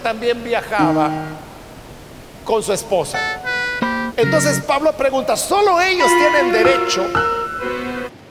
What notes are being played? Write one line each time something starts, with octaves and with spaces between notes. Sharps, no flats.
D#3
A4 F#5
B4
A#3 G4 C5 B5
C#3 F#3 A#4
F4 F#4 B5
A#4 E6
A#4 E6 F#6
B3 F#4 B4 C5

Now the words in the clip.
también viajaba con su esposa. Entonces Pablo pregunta, ¿solo ellos tienen derecho